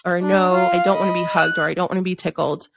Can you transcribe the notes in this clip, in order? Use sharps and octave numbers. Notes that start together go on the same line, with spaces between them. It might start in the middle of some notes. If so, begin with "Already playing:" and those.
D4
F4 F5
D#5 B5
F#6